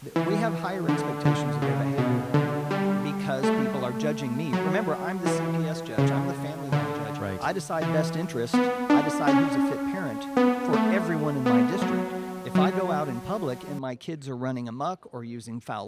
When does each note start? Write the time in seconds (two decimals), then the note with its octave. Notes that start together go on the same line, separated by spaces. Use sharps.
0.16 E3
0.88 D3
1.25 D3
1.62 C#3
1.98 B2
2.34 D3
2.71 G3
3.43 A3
4.53 F#3
5.26 E3
5.98 C#3
6.72 D3
7.82 E3
8.54 B3
8.90 D4
9.27 C#4
10.37 B3
10.73 A3
11.46 B3
11.82 F#3
12.55 F#3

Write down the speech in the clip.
We have higher expectations of their behavior because people are judging me. Remember, I'm the CPS judge, I'm the family law judge. Right. I decide best interest, I decide who's a fit parent for everyone in my district. If I go out in public and my kids are running amok or using foul